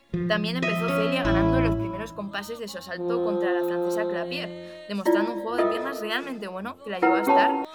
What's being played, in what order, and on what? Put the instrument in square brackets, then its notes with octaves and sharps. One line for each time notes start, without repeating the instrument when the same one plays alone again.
[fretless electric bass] F3
[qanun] D#5 E5
C#4
[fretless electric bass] A1 [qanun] E4
[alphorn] F3
[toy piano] E4 F4 D5
F4 A4 A#4 D#5 E5 D#6
E4 F4 A#4 B4 F#5 A#5
C#4 G4 C#5 A5 B5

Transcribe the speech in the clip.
También empezó Celia ganando los primeros compases de su asalto contra la francesa Clapier, demostrando un juego de piernas realmente bueno que la llevó a estar